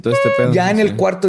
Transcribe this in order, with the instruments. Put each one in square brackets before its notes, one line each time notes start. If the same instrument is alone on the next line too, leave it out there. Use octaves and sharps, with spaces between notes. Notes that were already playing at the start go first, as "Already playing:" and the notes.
[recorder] C#5